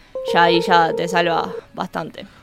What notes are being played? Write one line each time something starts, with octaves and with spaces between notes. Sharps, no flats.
C5
A#4
A#4
A4